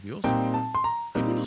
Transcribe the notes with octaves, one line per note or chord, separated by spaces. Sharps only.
A#2 G3 C4 D#4 G5
A5
C6
A#5
A#2 G3 C4 D#4